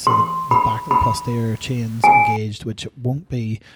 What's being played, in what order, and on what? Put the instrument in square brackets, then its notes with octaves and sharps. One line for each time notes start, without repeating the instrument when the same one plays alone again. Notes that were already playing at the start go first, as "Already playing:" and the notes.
[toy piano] C6
B5
B5
G#5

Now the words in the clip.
So the the back of the posterior chains engaged, which it won't be